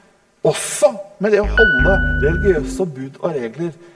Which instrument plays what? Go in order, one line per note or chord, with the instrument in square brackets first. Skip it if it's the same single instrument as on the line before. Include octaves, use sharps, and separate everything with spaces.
[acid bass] G#1
[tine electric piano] F#6
[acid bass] F#1 [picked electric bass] D2 B3
[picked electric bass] C4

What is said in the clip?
også med det å holde religiøse bud og regler,